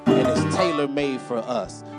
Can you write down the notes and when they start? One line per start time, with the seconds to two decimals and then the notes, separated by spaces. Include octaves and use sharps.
0.06 B1 D3 G3 E4 G4 D#5
0.21 F#1 D#5
0.36 G2 D#3
0.56 D5 E5 C#6